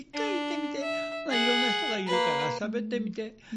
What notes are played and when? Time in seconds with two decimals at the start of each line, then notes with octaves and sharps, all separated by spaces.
0.13 D4
0.81 E5
1.29 G#4 F#5
2.07 A#3 B4